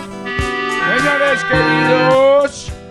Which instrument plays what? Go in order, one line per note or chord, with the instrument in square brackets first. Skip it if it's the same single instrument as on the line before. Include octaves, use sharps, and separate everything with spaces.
[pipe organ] B3 G4
[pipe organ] E3 [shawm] G4
[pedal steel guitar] D#3 [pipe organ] F4 C5 F6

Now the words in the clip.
Señores queridos,